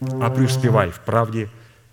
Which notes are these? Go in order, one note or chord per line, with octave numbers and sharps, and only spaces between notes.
C3
C3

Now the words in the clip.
а преуспевай в правде,